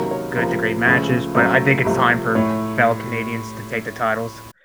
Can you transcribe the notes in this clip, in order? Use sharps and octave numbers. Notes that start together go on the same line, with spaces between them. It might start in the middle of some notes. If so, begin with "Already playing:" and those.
Already playing: C#2 C3 D#3 F#3 A#3 A#4
C#5
C#2 C3 F3 A#3
C#2 C#3 F3 A3
C#2 C#3 F#3 A3 C5
C2 C3 F3 A3
A2 A3 C#5